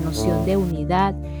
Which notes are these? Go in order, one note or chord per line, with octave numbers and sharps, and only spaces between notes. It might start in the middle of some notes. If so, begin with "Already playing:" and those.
A2